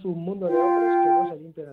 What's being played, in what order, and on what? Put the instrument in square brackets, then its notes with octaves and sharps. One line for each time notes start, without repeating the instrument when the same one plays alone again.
[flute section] F4 G5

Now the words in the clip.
submundo de hombres que no se limpian